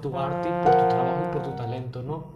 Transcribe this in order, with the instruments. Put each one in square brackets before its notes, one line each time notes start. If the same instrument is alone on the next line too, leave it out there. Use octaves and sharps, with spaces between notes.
[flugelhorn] F3
[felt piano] A#4 F#5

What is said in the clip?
tu arte y por tu trabajo y por tu talento, no